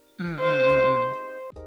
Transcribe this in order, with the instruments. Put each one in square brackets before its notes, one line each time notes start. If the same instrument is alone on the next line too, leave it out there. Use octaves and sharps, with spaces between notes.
[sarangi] C5